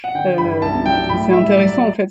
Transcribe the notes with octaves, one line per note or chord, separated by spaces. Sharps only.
F#5
D3 G5
G2 B5
C2 A5
F#3 G5
A2 B5
G3 E5
F#3 D5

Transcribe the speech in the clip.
c'est intéressant, en fait.